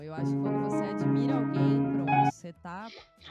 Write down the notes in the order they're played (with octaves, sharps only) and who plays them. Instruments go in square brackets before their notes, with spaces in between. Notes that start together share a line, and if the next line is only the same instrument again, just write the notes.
[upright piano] C#3
G#3
D#4
C#3
D#4
C#3
C#3
G#5
C#3 F#5